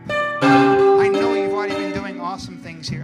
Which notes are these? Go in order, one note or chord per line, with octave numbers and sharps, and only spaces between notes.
D5
C3 G4 C5
G4
D4
D4